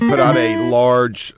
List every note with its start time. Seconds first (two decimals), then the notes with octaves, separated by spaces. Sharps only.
0.01 A#3
0.09 G4
0.17 F4
0.25 D3
0.32 E4